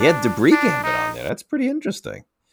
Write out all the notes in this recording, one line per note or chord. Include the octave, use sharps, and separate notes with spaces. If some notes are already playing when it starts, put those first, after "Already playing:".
Already playing: D4
D4
D#4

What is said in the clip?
He had debris gambit on there. That's pretty interesting.